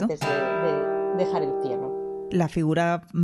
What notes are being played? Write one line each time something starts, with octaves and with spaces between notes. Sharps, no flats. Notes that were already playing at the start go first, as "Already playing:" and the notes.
D#3 G3 E4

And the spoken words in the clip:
antes de, de, dejar el cielo. La figura